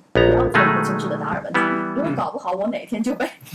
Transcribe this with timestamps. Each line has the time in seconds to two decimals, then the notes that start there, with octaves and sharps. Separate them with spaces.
0.15 A#1 B3 A#5
0.54 B2 D#3 F#3 G#3 A3 D#4
1.54 E3 G3 B3 E4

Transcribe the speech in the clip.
不要做一个精致的达尔文主义，因为嗯搞不好我哪天就被、